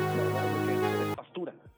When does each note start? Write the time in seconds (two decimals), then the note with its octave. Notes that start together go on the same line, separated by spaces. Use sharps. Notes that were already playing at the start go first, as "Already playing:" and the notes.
Already playing: G#2 D#3 F#4
0.35 F#4
0.82 G#2 D#3 G#4